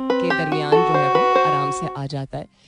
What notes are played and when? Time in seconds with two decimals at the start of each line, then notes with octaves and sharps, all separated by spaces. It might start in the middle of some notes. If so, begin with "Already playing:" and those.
Already playing: C4
0.10 B4
0.30 G4
0.52 F#4
0.72 F#4 A4
0.94 C5
1.15 B4
1.35 C5